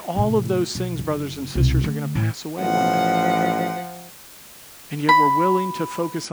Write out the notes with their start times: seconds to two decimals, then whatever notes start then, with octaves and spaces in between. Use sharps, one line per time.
0.16 F1 A2
0.75 B1
0.99 F#1
1.55 C2 B2
1.81 D3 A3
2.15 A2
2.59 A1 F3 F#5
5.09 B5